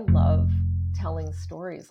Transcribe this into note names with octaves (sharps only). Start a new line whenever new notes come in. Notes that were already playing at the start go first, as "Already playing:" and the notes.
F1